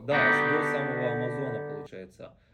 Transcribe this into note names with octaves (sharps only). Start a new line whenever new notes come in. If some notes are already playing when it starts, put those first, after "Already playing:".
D3 B3 D#4 F#4 G4